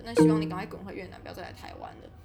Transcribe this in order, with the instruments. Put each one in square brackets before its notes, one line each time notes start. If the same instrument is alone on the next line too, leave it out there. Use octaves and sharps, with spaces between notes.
[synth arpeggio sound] E3 D#4 A#4